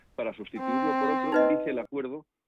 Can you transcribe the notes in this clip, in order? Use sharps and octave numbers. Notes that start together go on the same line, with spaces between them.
C4
D#4 B4 D#5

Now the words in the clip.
para sustituirlo por otro, dice el acuerdo,